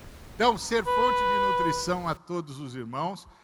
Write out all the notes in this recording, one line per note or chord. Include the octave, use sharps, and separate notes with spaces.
B4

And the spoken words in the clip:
Então, ser fonte de nutrição a todos os irmãos,